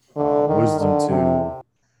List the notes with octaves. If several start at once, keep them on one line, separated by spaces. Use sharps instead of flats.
D3
D#3
D3
C3